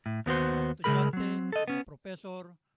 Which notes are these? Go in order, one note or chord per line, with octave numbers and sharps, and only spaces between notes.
A2
D#2 B3 F#4 C5
C#3 G#3 G#4 A#4 B5
F#3 C4
A4 D#5
B3 C#4